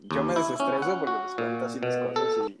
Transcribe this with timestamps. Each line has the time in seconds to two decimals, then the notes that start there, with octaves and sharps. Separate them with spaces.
0.11 D#2
0.36 E4
0.60 C#4
0.82 F#5
1.07 F#4
1.38 A#2
1.83 B2
2.16 A4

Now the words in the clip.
yo me desestreso porque, pues, cuento así mis cosas y,